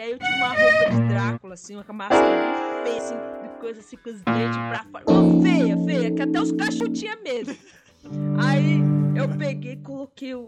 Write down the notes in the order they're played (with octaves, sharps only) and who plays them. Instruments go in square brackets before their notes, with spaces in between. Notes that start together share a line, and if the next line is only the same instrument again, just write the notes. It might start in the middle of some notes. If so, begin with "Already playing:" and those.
[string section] F#5
D#5
A#2
[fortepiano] C4 D4 E4 F#4 G#4 A#4
A#2
[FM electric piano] F3 A#3 C#4 D#4 A4
[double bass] D3 G3